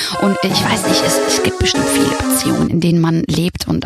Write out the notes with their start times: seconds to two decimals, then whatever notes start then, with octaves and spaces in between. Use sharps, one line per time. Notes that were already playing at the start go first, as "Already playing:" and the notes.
0.14 C5 F5
0.49 A2 D#3 F#3 G3 G#5 C#6
0.83 C4 D#4 G#4 A4 C#5 E5
1.38 F#4
1.74 C#4 G#4 A#4 D#5 A5
2.22 C4 D5